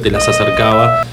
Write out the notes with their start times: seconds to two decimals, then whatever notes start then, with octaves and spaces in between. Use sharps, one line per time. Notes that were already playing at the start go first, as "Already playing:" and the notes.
0.16 D#5
0.72 E5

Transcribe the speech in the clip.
te las acercaba